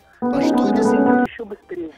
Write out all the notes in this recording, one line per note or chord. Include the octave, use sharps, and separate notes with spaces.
B3
C#4
D#4
B3
G#3
A3
B3
C#4
B3